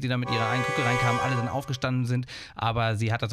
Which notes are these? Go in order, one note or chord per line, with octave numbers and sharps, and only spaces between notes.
G4 B4 C#5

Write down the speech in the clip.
sie da mit ihrer einen Krücke reinkam, alle dann aufgestanden sind, aber sie hat das